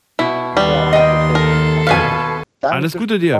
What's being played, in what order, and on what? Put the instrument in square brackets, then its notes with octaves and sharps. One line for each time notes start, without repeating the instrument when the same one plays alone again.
[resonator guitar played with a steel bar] B2 [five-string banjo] E4
[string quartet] D#2 C6 [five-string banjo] G3 B3
[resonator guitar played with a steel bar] D#5 G5
[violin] A4 [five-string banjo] A#4
[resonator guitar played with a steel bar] B2 B4 [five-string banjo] F5 G#5